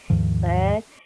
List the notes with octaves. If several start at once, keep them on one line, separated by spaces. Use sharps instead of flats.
D#2 G#2 D#3 F3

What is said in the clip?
né?